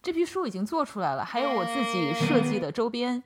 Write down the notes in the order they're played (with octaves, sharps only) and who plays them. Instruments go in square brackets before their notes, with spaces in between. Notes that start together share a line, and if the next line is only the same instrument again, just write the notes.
[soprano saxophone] A#3
[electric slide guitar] D#3 B3 B4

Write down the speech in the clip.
这批书已经做出来了，还有我自己设计的周边。